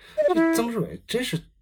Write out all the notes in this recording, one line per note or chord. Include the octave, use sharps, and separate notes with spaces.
D#5
D5
F#4
E4